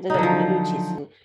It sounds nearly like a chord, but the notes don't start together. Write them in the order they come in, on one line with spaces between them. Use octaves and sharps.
D#4 D3 F#3 F3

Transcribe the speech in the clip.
这个疑虑其实